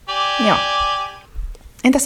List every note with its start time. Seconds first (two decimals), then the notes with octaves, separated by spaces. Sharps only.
0.09 G4 D5 G#5